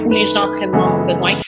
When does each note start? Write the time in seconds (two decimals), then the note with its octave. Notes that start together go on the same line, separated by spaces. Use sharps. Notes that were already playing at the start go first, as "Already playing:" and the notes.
Already playing: F#2 D#3 A3
0.11 B4
0.42 B4
0.73 F#2 C#3 E3 G#3 B3 A4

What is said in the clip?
où les gens près de moi en ont besoin.